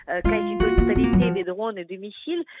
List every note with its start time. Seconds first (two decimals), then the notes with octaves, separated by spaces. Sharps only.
0.24 G#3 F4
0.60 A#3 F#4
0.78 A#3
0.95 C4
1.04 A#3
1.13 F#3
1.22 F3